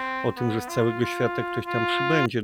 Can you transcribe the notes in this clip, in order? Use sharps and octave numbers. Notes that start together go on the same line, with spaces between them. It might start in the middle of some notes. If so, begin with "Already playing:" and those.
Already playing: C4
B3
F4
F4
F4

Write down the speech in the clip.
o tym, że z całego świata ktoś tam przybędzie.